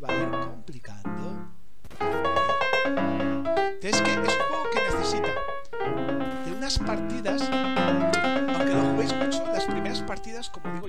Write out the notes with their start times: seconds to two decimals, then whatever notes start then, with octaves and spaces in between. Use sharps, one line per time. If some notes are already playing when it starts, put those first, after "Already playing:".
0.08 E2 C3 E3 C5
0.20 C#5
0.33 C#5
1.05 G#2 F3
2.00 F2 E3 G#4
2.13 A#4
2.25 C#5
2.36 C#5
2.49 C#5
2.61 C5
2.73 C5
2.85 C#4
2.97 G2 E3 C#4
3.20 C#4
3.45 E4
3.57 G4
3.93 G#2 E3 C5
4.05 C5
4.17 A#4
4.28 C5
4.40 C#5
4.53 C#5
4.64 A#4
4.77 C5
4.88 F2 E3 A#4
5.01 G#4
5.12 G#4
5.24 C5
5.36 C#5
5.48 C#5
5.73 A#4
5.80 G4
5.84 E2 C#3 E3 G#4
5.97 C4
6.08 C#4
6.20 C4
6.80 G#2 E3
7.28 C#4
7.41 C4
7.52 C4
7.64 C4
7.76 G2 F3 C4
7.88 C#4
8.00 E4
8.13 F4
8.24 C4
8.36 C#4
8.48 C4
8.60 C#4
8.73 F2 C#3 E3
9.09 C4
9.21 C#4
9.32 E4
9.45 E4
9.57 G4
9.68 G#2 E3 G4
10.65 F3